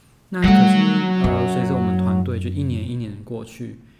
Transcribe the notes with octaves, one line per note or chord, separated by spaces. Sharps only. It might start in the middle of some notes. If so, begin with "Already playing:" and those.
F#3 G3 A3 F#5
F#2